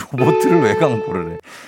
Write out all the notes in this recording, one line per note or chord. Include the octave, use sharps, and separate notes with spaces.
F#4 A4